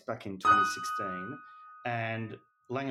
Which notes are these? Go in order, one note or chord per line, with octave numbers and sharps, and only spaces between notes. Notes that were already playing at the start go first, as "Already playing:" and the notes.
D#6 F#6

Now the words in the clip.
back in 2016. And Laing